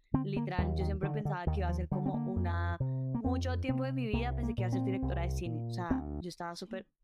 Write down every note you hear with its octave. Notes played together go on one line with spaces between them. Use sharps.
D3 C4
A#3
D#2 G3
D#3
D3 D#3
D3
D#2 D#3
F3
D3 G3
C4
A#3
F2
C3
A#3
F2 C4
C3 C4
C2 A#3
A#3
A#2
C4
C2
A#2
D2 C4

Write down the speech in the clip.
Literal, yo siempre pensaba que iba a ser como una... Mucho tiempo de mi vida pensé que iba a ser directora de cine. O sea, yo estaba súper...